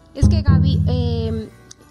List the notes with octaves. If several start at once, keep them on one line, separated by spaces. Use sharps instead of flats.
D#2 G#2 G#3
E2 G2 D#3 G3